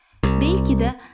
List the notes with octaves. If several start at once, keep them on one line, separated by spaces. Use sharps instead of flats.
C2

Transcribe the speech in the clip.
Belki de